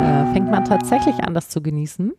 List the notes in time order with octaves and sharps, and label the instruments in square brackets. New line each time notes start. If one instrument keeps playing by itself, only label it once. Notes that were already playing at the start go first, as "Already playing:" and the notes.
Already playing: [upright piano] B2 [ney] G5
[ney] E5
G5
G#5
G#5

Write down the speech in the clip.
äh, fängt man tatsächlich an, das zu genießen.